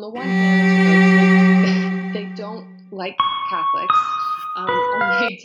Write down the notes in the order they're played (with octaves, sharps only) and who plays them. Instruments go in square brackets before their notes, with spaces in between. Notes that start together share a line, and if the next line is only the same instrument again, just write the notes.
[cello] F#3 G4
[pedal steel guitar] C#6
D#6
B4
F5